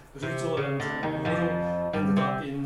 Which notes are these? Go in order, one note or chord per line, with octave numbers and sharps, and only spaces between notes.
C3
C#3
D2 D3
D#2 D#3
F2 F3
G2 G3
C3 C4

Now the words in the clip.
Ruto and uh, Uhuru ended up in